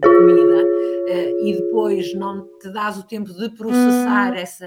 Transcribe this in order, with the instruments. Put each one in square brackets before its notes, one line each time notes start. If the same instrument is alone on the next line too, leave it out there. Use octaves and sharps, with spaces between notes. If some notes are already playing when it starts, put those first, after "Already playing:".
[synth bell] F4 G#4 C#5
[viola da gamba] B3